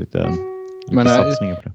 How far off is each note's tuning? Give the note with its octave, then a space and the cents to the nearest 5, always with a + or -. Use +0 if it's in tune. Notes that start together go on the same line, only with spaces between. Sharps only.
F#4 +25
D#5 +0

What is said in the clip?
lite, lite Men, eh, satsningar på det.